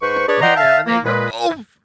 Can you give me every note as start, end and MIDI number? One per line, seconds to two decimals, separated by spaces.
0.01 0.26 44
0.01 0.26 71
0.01 0.26 72
0.01 0.26 85
0.27 0.38 62
0.27 0.38 68
0.27 0.38 71
0.27 0.38 73
0.27 0.38 74
0.40 0.54 74
0.40 0.54 75
0.40 0.54 78
0.40 0.54 79
0.40 0.54 82
0.40 0.54 84
0.56 0.78 76
0.56 0.78 77
0.56 0.78 81
0.86 0.97 58
1.04 1.27 46
1.04 1.27 56
1.04 1.27 71